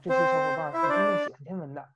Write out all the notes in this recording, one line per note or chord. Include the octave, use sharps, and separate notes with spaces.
C4 C5
E4 E5
C5
D4 D5